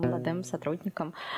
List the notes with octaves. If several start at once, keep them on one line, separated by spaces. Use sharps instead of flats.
B2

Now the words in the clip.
молодым сотрудником.